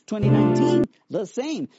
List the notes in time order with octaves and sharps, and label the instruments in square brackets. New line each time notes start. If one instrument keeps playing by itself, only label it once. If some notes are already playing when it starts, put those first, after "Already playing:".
[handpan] C3 [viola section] F3 A3 D4 F4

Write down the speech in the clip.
2019, the same.